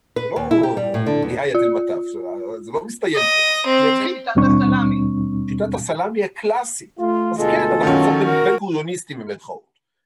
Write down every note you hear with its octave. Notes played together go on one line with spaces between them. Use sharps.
B4
D#2
E4
G4
G3
A2
D3
E2
F4
D#5
C4
D#2 B2 G3 C4 D4 C#6
A3 F4
D2 B2 G#3 F4 A4
D#3 F#3 C#4
F#4 A#4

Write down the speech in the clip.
זה לא ניהיית אל מטף, זה, זה לא מסתיים פה, זה יתחיל. זה שיטת הסלאמי. שיטת הסלאמי הקלאסית. אז כן, אנחנו קצת בן, בן גוריוניסטים במרכאות.